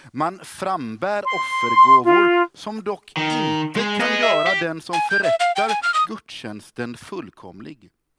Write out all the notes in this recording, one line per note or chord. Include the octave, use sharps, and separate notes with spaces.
C6
F4
D#3
G#3
B3 G#4 D#5
E5
G4
G#5
G6
E5
F5
G5
G#5
F6
D#6